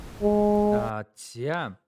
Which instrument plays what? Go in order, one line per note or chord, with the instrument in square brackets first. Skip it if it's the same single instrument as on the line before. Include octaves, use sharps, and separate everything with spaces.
[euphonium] G#3